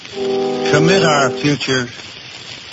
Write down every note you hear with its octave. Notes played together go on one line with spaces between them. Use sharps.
D#3 G#3 B3 G4